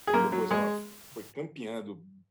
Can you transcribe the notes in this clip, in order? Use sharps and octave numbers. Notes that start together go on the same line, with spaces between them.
G#4
F#2 A#3 A#4
F#3
G#3 G#4